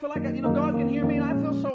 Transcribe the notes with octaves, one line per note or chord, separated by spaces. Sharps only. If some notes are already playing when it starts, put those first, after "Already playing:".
F#2 D#3 A#3 D#4
F#2 D#3 A#3 D#4
F2 D#3 A#3 C#4
F2 D#3 A#3 C#4
A#2 F3 G#3 C#4